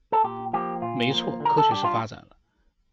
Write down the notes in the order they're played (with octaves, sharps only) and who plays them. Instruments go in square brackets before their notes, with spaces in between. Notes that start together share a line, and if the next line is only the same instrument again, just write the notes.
[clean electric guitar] A4
A#2 G4
F3 A#3 G4
A#2 F4
F3 A#3
D3
A#4
A4
G3 D4 G4
F4